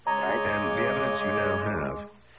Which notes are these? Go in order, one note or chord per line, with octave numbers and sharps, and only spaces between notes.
C#3 G#3 C#5 D#5 A#5 D6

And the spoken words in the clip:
right. and the evidence you now have,